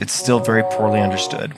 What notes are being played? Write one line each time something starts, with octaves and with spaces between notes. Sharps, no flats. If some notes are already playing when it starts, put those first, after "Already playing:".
F#3
B3 D#4
F#3
B3 D#4
D4
F4 A#4 D#5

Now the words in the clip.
It's still very poorly understood.